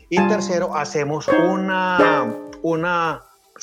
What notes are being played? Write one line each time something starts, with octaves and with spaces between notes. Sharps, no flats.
G3 F4 G#5 A5
D#4 C5 C#5
D4 G#4 C5 D5 D#5